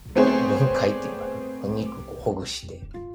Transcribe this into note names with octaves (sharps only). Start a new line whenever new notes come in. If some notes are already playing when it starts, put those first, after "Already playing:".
A3 B3 C4 G#4 C5 C#5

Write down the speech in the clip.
の、分解っていうかな、お肉こうほぐして、